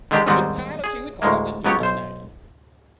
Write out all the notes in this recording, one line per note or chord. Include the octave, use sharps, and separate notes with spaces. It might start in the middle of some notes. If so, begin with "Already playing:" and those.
D3 D#3 G#3 D4 G4
D#2 G#2 D#3 G3 B3 C4
G#4
D2 A2 G#3 A#3
C#2 F#3 B3 G4 C#5
B1 C5